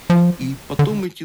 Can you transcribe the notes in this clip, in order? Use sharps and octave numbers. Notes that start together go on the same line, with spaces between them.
F3
D3